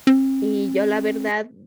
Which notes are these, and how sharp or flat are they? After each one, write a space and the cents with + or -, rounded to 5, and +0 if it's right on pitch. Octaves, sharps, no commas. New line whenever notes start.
C4 +40